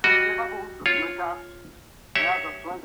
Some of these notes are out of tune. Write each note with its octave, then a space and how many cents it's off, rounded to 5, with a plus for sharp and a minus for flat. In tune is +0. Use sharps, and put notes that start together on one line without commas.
G3 +0 F#4 +0 D#5 +0
F4 +0 C#5 -5
G4 -30 C#5 +0 E5 +0